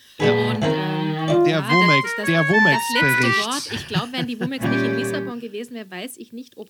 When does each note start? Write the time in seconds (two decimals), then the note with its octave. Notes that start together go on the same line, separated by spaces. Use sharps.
0.20 A#2 G3 B3 G#4 B4
0.62 D#3 E3 C4 A#4
1.28 F4 D5 D#5
1.69 C6
1.86 C6
2.04 A#4
2.23 C#5
2.53 A5
2.73 A#5
2.96 B4
3.23 G4
4.58 A#2 E3 G3 C#4 G4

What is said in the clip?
Ja. Und ähm, Der ja, Womex- der Das letzte Womex-Bericht. Wort, ich glaube, wenn die Womex nicht in Lissabon gewesen wäre, weiß ich nicht, ob